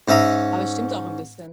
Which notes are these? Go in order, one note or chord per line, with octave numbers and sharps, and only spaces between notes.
G#2 C#4 E5 A#5 D#6